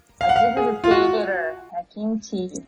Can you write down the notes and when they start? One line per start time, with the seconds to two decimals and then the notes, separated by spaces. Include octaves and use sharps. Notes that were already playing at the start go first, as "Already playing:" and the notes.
0.21 F5
0.29 F#5
0.36 F5
0.57 G#4
0.84 F4
0.91 F#4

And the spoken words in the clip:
a Jesus Skater, a Kimchi,